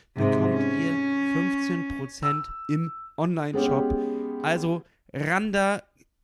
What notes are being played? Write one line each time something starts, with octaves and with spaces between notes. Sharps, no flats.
G#2 C3
C#4
E6
G#3 B3 C#4 G4